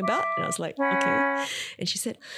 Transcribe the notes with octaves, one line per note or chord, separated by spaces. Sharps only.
E5 D6
C#4 F#5 B5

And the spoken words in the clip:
about. And I was like, okay. And she said,